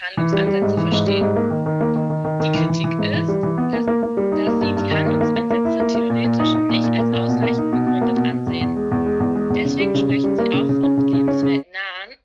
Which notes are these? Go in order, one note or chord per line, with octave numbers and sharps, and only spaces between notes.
E3
G3
G3
G#2
E3
G#2
G3
G#2
A#3
D#3
D#3
A#3
D#3
D#3
D#3
D#3
E3
E3
E3
G#2
E3
G3
E3
B3
A#3
A#3
A#3
G3
D#4
A#3
G2
G2
D#3
A#3
A#3
A#3
A#3
E4
A#3
A#3
A#2
A#2
D#4
D#4
A#2
A#2
A#3
A#2
B2
A#3
D#4
B2
B2
A#3
B2
B2
E2
E2
G#3
E2
G#3
E2
G#3
E2
C#3
G3
C#3
C#3
G3
A#3
C#3
C#3
C#4
C#3
C#3
C#4
C#3